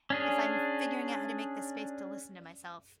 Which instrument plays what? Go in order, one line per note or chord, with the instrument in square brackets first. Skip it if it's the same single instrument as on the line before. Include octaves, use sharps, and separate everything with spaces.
[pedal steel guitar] C#4 D4 G#4